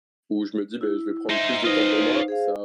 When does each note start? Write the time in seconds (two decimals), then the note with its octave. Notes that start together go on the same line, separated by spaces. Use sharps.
0.81 E4
1.30 D#4 C5 E5
1.65 D#4 F4 B4 C5 D#5
2.28 G#4 C5 F5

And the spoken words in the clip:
où je me dis, ben, je vais prendre plus de temps pour moi, ça a